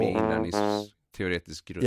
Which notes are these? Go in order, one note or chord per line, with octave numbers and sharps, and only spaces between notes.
A2
G#2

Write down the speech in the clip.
Med inlärningsteoretisk grund.